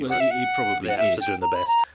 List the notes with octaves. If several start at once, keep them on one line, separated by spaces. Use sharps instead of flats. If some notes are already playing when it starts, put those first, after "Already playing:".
F#5
E5
F#5
F#5
E5
G5
A#5
B5
A#5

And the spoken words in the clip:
Well, right? it, it probably the apps is. are doing the best.